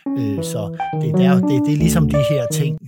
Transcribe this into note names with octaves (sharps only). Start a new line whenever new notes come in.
C#4
E3
G5
D#3
F#3
D4
D2
D5
D#3